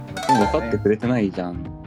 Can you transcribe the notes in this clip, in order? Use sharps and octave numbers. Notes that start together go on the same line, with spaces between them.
F#5
E5
A5
G5
F5